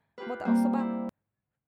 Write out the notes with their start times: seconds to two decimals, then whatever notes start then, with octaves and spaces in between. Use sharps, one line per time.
0.18 F4 G4 B4
0.45 G3 A#3 C4
0.78 E4